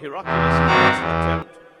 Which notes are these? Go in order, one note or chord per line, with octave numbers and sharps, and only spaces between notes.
E2 C3
G2 D#3 C4 F#4 A#5 D6
E2